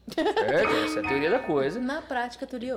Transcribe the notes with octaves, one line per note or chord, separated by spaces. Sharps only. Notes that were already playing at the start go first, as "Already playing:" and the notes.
D#4 A4 A#4 D#6 C#7 D#7
F#5 A#5 A6 C#7 D#7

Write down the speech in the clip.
Certo? essa é a teoria da coisa. Na prática, teoria.